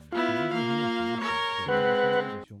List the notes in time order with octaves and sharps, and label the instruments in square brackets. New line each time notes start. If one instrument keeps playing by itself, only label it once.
[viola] B3 E4 [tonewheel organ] F4
[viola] A#3 F5
A#4 C#5
[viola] G#3 C4 [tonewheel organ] B4 F#5